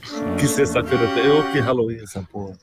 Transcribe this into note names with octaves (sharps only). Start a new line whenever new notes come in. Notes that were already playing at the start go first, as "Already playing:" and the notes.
A3 A#3 C#4 D4
C#4 F#4 G4 F5 F#5 G6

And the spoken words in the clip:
Ah, que sexta-feira tem. Eu que Halloween essa porra.